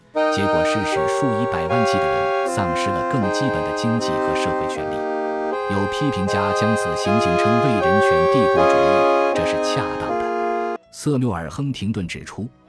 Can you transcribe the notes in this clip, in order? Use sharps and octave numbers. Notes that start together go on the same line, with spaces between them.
D#4 A#4 D#5 G5
G4 A#4 C#5
G4 C#5 F5 G#5
C4 F4 C5
D#4 G#4 C5 G5
C4 D#4 G4 C5
A#3 D#4 G4
G#4 C5 G5
G#4 C5 D#5 G5
F4 G#4 D#5 G#5
G4 C#5 G5
C#4 F4 G#4 D#5 G#5
C4 D#4 G#4 D#5 G#5
A#3 F4 G#4